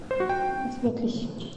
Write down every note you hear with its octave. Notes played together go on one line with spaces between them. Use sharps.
C5
F#4
G5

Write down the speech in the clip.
jetzt wirklich